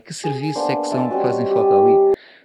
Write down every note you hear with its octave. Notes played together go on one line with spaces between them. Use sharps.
G#4
A#3 B3 D4 C5
D#5 E5 A5 D6
G3 C4 C#4 F#4
G4 D#6